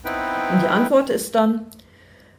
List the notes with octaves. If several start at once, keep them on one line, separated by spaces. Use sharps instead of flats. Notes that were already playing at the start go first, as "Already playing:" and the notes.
B3 C4 D#4 E4 B4 G5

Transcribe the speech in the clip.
Und die Antwort ist dann